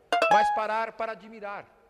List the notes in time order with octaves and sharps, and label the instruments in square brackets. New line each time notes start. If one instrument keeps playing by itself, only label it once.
[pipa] F5
E5
G#5